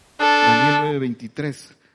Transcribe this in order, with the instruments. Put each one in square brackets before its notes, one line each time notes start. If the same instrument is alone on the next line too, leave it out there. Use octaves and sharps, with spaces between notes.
[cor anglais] D4 [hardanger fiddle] A4